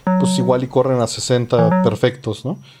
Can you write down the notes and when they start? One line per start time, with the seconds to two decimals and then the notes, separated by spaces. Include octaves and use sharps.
0.07 F#3
1.59 E3
1.71 F#3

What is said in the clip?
pues igual y corren a 60 perfectos, ¿no?